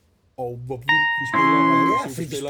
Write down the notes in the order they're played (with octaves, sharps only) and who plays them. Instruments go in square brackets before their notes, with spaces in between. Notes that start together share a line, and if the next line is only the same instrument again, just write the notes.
[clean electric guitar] A#5
[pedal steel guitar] E3 C#4 E4 [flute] C6